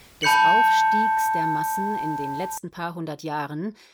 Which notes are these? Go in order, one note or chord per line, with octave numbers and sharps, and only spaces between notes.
A5 B5 G6 C#7 F#7